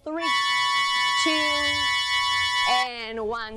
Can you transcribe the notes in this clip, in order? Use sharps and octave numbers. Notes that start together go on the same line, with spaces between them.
B5 C#6 A6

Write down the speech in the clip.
Three, two, and one.